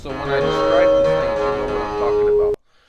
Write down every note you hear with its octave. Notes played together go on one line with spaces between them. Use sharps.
G#2
C#3
D#2 D#3
D#2 D#3
G#2
G#2
G#2
G#2